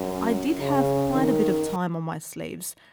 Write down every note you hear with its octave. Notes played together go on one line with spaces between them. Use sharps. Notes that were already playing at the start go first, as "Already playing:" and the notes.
Already playing: F#2
C#3
D#3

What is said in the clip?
I did have quite a bit of time on my sleeves.